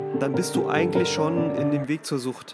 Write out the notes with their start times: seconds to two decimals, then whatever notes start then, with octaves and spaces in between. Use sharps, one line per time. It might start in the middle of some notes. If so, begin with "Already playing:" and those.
Already playing: D3 G4
0.13 D3 A4
0.34 D3 A#4
0.54 D3 G4
0.75 G2 A4
0.95 D3 A#4
1.16 C#4 C#5
1.37 D3 D5
1.57 C#3 D5